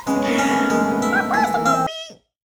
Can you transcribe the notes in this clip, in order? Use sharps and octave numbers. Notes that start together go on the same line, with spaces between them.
G#3 B3 C#4
A#3 C4
C#4
A3 B3
G#3 A#3
A3 B3
E4
A3
E3 A#3
A#3
C4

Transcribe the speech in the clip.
my breasts are gonna be